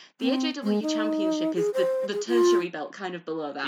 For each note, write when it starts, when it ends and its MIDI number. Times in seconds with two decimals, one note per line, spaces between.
0.21 0.47 60
0.64 0.82 56
0.82 1.54 63
1.56 1.70 68
1.74 2.05 72
2.13 2.22 68
2.27 2.59 65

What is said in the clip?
The AJW Championship is the the tertiary belt, kind of below that.